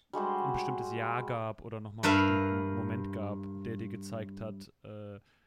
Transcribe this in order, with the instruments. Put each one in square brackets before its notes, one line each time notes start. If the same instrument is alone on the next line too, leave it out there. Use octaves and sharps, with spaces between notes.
[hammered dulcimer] G3 G#3 F#4 C5
[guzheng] G2 A#4 B4 E5 F5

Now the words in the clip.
ein bestimmtes Jahr gab oder nochmal einen bestimmten Moment gab, der dir gezeigt hat, äh,